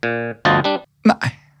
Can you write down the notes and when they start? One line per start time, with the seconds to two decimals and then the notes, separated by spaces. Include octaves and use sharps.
0.03 A#2
0.45 G1 D2 F3 D#5 A5
0.64 G3 D4